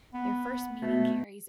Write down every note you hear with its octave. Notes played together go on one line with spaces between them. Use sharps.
B3
B2 A3